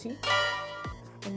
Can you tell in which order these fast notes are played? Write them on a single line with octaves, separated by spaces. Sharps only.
A#4 D5 B5